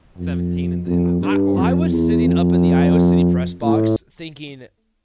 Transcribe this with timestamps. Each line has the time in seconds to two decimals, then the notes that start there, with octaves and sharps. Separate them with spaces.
0.18 F2
0.86 F2
1.21 G2
1.56 F2
1.90 E2
2.25 F2
3.64 A2